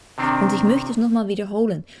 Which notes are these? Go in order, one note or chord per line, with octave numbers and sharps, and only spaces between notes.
C3 D#3 C4 D4